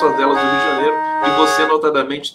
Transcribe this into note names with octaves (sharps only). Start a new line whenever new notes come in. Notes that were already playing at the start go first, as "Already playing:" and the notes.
Already playing: D#4
G#4 C#5 F#5
D#4
G#4 C#5 F#5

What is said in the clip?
favelas do Rio de Janeiro. E você, notadamente,